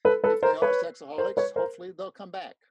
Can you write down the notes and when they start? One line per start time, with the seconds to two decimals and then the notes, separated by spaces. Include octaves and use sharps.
0.05 A4 B4
0.24 A4 B4
0.43 A#4 C5
0.62 B4 C#5
1.18 A#4 C5
1.37 B4 C#5
1.56 A#4 C5